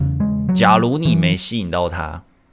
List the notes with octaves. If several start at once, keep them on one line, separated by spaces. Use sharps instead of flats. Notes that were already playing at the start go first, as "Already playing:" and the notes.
Already playing: E2 C#3
G#3
F#3
E3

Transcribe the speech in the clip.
假如你没吸引到他，